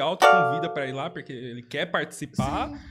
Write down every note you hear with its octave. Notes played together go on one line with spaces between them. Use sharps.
F#4 A4 D5 F5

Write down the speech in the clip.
autoconvida pra ir lá, porque ele quer participar, Sim,